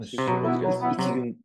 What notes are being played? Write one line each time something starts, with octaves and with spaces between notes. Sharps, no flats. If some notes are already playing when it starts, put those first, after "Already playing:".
C3
B2 F#3
B3 E4
F#3
B3 E4
C3 F#3